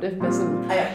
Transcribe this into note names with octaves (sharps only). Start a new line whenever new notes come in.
A#2 G3 C4 F4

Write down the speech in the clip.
det. Men sådan, Ej, jeg,